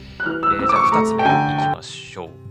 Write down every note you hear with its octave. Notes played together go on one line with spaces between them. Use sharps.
F#6
E3 F6
E6
C4 E6
D6
C#6
A3 A#5
G5
D3 G#5
G5